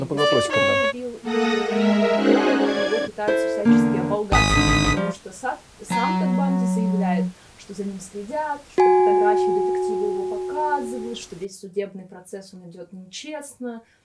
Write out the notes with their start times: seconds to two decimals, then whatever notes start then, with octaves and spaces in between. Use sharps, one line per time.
0.18 D5
0.51 C#5
1.22 A#3 A4 F#5 D#6 A#6
1.64 G#3 A#4 E5
2.14 C#4 D#4 F#4 G#4 C5 F#6
2.58 D5 G#6
3.28 E4 A4 C5
3.65 E2 D3 A#3
4.32 G#1 G#5 D#6 B6
4.55 D3 D#4
4.97 F3 G3
5.90 F#3 A#5
8.78 F#4 G#5